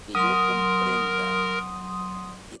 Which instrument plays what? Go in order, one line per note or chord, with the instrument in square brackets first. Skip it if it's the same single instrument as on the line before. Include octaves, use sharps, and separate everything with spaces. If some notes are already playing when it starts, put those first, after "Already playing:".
[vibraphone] F#3 C6 [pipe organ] A#4 [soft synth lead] D#6